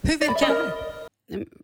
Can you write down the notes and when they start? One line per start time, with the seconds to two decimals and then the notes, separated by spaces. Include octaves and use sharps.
0.21 D5
0.28 B5
0.35 E5
0.42 D#5
0.50 A#4